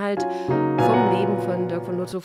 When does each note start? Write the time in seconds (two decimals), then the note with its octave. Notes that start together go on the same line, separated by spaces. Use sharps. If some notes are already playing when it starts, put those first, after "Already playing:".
0.17 F#3 C#4 F4 F5 G#5
0.48 C#3 F#3 A#3 D#4
0.78 A#2 F#3 B3 F4 F5 G#5
0.94 F#5 A#5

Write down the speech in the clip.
halt vom Leben von Dirk von Lutzow,